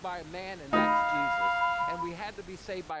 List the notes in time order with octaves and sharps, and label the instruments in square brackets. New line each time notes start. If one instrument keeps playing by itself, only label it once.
[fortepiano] D#4 [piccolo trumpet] F5 [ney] B5